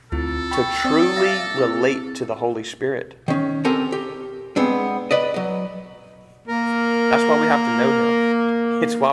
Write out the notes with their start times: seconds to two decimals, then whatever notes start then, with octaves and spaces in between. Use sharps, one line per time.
0.12 D2 C4 E4 F4 A4
0.51 G5 B5 C#6
0.85 C4 D5 D#6
1.16 E5 F5 D6 A6 A#6
1.56 C4 E4 G#4
3.28 D#3 C#4
3.65 C4 G4 A4 A#4 G#5
3.92 G4
4.56 G#3 B3 C4 D4
5.11 B4 D5 D#5
5.34 F#3 D#5
6.48 A#3 A#4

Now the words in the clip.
To truly relate to the Holy Spirit. That's why we have to know Him. It's why